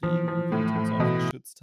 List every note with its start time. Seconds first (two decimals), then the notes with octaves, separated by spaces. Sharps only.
0.03 E3 F3
0.28 F3
0.52 A2
0.76 A2
1.00 B2 E3